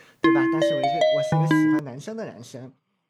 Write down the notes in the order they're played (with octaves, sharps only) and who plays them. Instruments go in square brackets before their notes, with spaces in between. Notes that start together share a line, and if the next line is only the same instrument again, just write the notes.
[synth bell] E4
D5
F5
D#5
D#3
D#4